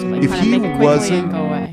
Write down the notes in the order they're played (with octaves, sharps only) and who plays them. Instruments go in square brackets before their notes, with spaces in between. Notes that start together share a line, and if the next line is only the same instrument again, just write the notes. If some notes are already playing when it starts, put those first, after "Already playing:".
Already playing: [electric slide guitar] F#3 B3
C#3
C#3
B3
E3
F#2
A#3